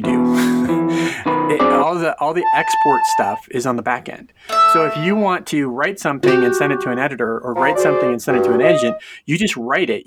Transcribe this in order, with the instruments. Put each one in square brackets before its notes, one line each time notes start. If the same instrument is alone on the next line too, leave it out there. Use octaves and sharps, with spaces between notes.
[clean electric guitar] E2 B2
F2 E3
B1 D#3 B4
F#3 C4 D4 G#4 D5
[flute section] A5
[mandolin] A3 E5
[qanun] F#4 G4
[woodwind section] F3 [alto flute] A#5
[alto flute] F#4 [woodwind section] G#4 C5 D5
[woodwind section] G2 [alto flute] F#4
[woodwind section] D#5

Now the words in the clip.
do. it, all the all the export stuff is on the back end. So if you want to write something and send it to an editor, or write something and send it to an agent, you just write it.